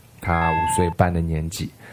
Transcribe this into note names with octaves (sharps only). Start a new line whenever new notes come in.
C7
G#6
A5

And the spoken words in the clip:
他五岁半的年纪，